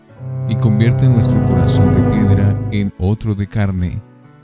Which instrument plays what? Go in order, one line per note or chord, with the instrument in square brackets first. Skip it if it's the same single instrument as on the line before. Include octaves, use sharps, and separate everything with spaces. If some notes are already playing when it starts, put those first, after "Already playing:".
[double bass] G2 C3
[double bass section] G#1 B3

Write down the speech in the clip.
y convierte nuestro corazón de piedra en otro de carne,